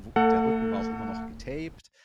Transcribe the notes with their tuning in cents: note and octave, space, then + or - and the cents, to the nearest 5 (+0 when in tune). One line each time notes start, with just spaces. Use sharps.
A3 +45 A4 +25 F#5 -5